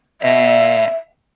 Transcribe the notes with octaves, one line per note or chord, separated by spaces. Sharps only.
E5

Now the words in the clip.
é,